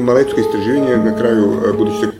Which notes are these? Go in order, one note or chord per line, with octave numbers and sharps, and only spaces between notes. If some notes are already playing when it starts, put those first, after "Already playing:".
G#4
A4
D#5
A3
G#4